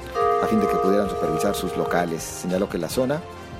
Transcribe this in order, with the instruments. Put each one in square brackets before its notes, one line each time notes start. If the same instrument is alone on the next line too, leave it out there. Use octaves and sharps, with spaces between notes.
[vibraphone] G#4 A#4 F5 D6 D#6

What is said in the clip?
a fin de que pudieran supervisar sus locales. Señaló que la zona